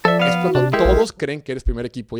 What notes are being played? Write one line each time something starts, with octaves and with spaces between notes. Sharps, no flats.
F3 A4 D5 E5
B3 F5
F#4
C3 D4
G#3 E4 G4 A#4
A#1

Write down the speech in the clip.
es cuando todos creen que eres primer equipo.